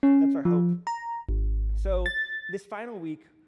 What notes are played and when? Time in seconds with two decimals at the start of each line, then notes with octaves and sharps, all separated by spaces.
0.03 C#4
0.45 F3
0.87 A#5
1.29 G#1
2.06 A6